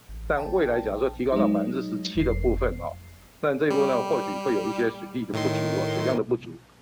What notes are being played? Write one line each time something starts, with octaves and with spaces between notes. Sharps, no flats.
A1
A#1 G5 A5
F#3 G#3 D#4
F#1 F2 C7
G3
A2 D#3 C6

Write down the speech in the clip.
但未来假如说提高到百分之十七的部分哦，那这一部分呢，或许会有一些水利的不足哦，水量的不足。